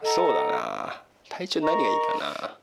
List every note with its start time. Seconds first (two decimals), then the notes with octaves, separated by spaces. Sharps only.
0.02 A4 D#5 F#5 A#5
1.60 A#4 D#5 A#5 C#6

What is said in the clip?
そうだな体調何がいいかな？